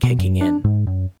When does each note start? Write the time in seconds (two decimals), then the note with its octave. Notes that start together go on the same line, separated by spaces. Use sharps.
0.03 B2
0.19 F#2
0.41 D4
0.64 G#2
0.87 F#2